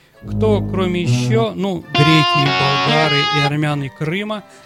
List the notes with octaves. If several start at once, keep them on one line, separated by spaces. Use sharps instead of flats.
G#1
B2
F4
C#4 F#4
A#3
G#4